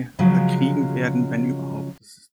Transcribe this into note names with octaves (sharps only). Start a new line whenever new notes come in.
C#3 F3 F#3 G#3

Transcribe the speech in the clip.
äh, kriegen werden, wenn überhaupt, das,